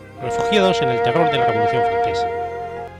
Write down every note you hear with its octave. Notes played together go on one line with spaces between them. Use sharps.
A#4 F5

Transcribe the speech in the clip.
refugiados en el terror de la Revolución Francesa.